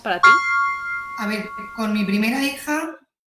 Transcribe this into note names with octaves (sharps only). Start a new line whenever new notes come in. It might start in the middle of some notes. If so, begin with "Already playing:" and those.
C#6 F6 C7